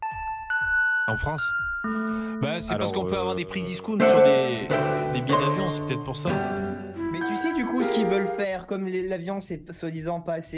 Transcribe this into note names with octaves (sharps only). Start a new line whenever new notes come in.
A5
F#6
F6
A3
A3 C5 D5 E5 F#5
D2 D3 B4 D5 E5 G5
D3 C#5 D#5 C6
F#2 B2 G3
E4
F#5 G6
G4 G#4 A#4 F5